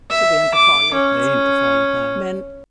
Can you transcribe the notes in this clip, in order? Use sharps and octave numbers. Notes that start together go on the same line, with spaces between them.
E5
D6
C#4